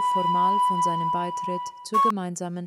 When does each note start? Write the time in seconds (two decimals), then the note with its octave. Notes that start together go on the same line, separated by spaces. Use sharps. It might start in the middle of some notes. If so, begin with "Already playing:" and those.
Already playing: B5
1.94 C#6